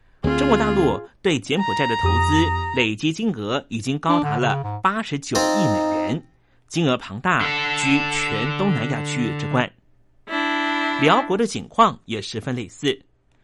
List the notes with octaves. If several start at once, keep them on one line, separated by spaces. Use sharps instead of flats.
D2 C4 F4 G#4
A#5
F2 G4 D#6
D4
D3
C#3
G#2
C4 D#4 F4 C5
D3 A4
D4 E4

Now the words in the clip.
中国大陆对柬埔寨的投资累计金额已经高达了八十九亿美元，金额庞大，居全东南亚区域之冠。辽国的情况也十分类似，